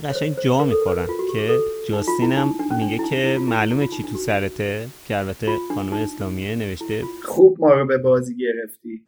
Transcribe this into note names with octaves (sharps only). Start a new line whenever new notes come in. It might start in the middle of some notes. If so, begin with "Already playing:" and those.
C#5
C5
C5
A#4
A4
A#4
B4
A#4
F4
F#4
G4
G#4
A4
D#4
F4
E4
D#4
D4
C#4
D4
E4
D#4
E4
F4
E4
E4
E4
F4
D#4
D4
F#4
F4
D4
D#4
E4
F4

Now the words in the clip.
قشنگ جا می‌خورن که جاستین هم میگه که معلومه چی تو سرته که البته خانم اسلامیه نوشته خوب ما رو به بازی گرفتی.